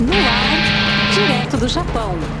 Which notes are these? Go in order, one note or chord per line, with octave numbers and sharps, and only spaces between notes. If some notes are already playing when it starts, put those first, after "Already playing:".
G3 G#3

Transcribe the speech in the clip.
No ar, direto do Japão,